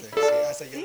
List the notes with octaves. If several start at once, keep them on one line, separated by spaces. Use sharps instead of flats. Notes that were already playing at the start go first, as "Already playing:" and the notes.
E4
D4 F4 A4